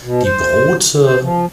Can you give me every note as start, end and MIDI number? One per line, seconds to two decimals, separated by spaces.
0.03 0.23 47
0.25 0.76 72
1.06 1.19 72
1.22 1.46 53